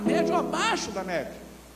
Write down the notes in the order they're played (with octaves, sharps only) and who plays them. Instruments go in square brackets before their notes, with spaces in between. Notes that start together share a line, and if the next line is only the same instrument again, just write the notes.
[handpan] F3 G#3 B3 E4